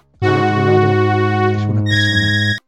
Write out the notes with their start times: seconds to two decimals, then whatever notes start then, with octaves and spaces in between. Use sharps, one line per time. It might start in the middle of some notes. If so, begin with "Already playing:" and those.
0.22 G#2 F#4
1.86 G#6 A#6